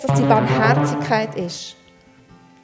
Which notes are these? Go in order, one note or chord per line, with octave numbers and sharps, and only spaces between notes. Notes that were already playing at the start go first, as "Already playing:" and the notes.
C#3
C#3
B2
C3
C#3
D3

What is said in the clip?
das die Barmherzigkeit ist.